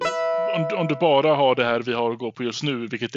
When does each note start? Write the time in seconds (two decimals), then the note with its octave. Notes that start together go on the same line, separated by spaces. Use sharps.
0.01 B4 E5